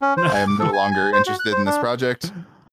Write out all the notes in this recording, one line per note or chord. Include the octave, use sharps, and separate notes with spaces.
C#4
C5
G#5
D6
A4
G#5
G#5
C5
F#4
F#6
C5
D4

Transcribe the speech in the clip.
Joel. I am no longer interested in this project.